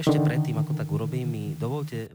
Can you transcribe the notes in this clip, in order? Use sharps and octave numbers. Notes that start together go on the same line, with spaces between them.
D3 D#3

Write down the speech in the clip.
ešte predtým, ako tak urobím, mi dovolte,